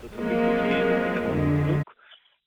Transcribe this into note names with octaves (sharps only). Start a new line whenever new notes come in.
F3 F#3 G#3 A#3 C4
F2 D3 G#3